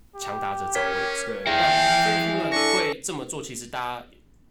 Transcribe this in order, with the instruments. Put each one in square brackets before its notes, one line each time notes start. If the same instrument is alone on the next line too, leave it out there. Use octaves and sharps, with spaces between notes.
[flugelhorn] G4
[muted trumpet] C#4 [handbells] A#4 C#5 B6
[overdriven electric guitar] E4 G#4 [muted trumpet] F5 [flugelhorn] G5 [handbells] A#6
[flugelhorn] D4 [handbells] A4 A#6 [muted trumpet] C#6